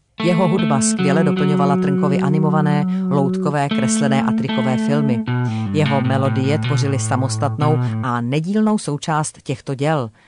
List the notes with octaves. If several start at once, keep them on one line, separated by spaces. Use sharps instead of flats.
A3
A3
F#3
F#3
A3
A3
B2
A2
G2
A2
A2
A2
A2
B2
A2
B2
A2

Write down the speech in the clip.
Jeho hudba skvěle doplňovala Trnkovi animované, loutkové, kreslené a trikové filmy. Jeho melodie tvořily samostatnou a nedílnou součást těchto děl.